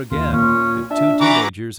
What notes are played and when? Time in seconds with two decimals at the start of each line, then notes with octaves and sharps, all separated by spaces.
0.12 D#2 F4
0.33 A#2 C#4
0.91 D4 E5
1.21 E3 F#4 A#5 D6